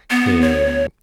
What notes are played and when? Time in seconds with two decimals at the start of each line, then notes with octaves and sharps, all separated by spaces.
0.11 B3
0.41 C#5